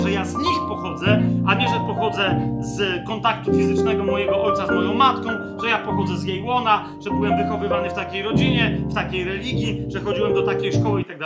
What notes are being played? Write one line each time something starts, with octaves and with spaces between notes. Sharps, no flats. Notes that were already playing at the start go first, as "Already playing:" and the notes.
Already playing: F2 F3 A#3 D4 C5
D6
C6
A#1 A#2 F3 C4
G5
A#5
F5
C2 A#2 A#3 D4 G5
F2 D3 G3 C4 G4
G4
C5
D5
D6
G2 G3 A#3 D4 F6
F6
D6
G1 G2 F3 A#5
F2 D3 F3 C4 A#5
F5
C5
D2 C3 F3 D4
C2 A#2 A#3 D4
C5
A#4
G4
A#4
A#1 A#2 A#3 D4